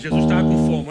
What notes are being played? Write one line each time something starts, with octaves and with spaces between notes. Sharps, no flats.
D#2